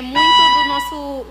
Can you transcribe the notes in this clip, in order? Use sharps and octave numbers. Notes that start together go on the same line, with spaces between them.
B5